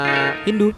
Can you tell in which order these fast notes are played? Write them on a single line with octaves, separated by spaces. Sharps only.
F4 D#4 A4 E5 A#4